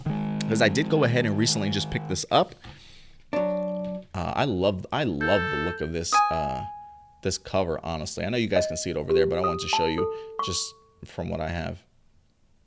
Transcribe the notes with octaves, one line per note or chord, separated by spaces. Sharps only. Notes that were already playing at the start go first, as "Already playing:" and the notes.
D#3 G#3
F#3 D4
A4 G6
G#5 D#6
D#5
G4
D#6
A5
A4
C#6